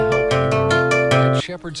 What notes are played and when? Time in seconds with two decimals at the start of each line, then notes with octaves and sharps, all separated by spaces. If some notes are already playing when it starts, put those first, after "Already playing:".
Already playing: A3 F4
0.12 D5
0.31 C3
0.51 A3
0.71 F4
0.91 D5
1.11 C3